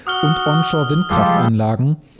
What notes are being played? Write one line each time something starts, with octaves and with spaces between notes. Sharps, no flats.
F#4 D#6 F6 G7
F3 G3 G#3 F4 G4 A4